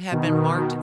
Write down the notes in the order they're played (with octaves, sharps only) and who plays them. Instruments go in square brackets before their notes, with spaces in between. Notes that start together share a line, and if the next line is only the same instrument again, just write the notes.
[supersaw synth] B2 D#3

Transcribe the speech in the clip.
have been marked